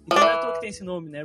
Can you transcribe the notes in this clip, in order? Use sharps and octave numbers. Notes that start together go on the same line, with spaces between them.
F3
D4
E3